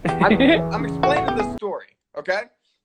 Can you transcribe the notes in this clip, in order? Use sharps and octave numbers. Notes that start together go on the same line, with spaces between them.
E2 G4
E2
E3
C#3
A2 F#4
F#4
B3 G4
G#4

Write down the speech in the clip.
I'm explaining this story, okay?